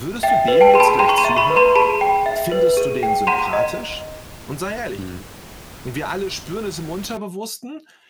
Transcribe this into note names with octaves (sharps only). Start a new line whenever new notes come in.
E5 G5
B4
G5 A5
G#4 C6
A5 B5
G5 A#5 C6
C#6
A#5 C6
E5
B5 C#6
B4
A#5 C6
G#4 A5 B5
G5
E5
B4
G#4
G5
F#5 A#5 C6
D#5